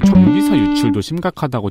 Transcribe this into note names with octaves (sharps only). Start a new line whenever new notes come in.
G3
F#3
D4